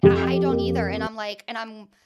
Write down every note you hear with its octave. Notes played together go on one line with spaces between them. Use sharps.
F2 G4
A#3